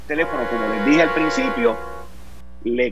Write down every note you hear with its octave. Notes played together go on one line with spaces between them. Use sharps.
C#4 F4 F#4 A#4 B4 C#5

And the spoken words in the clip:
teléfono, como les dije al principio, le